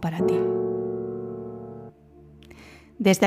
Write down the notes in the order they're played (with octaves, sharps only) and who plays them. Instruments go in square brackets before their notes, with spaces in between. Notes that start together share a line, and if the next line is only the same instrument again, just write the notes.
[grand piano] A#2 F#3 A3